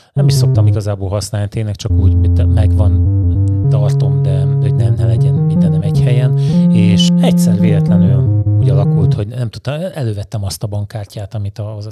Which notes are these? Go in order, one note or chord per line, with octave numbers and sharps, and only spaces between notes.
C#3
C3
G#2
F2
G2
F2
G2
C#3
A#2
A#2
C#3
D#3
F3
D#3
D#3
C#3
D#3
F3
F3
D#3
F3
C3
G#2
G#2
C3
C#3
D#3
C#3